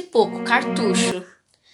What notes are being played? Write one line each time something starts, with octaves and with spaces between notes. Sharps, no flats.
B2 F#3 A#3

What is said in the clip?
pouco, cartucho.